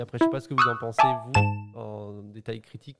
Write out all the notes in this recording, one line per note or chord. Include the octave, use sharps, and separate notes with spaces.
E4
C#6 D#6 E6 F#6
E5 G#5 A5 D6
G#2 A5 E7